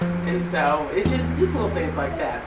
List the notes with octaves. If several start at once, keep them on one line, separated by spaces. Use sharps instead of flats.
F3
E2